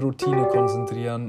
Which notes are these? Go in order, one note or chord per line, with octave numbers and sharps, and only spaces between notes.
F#4
G4
D5
G4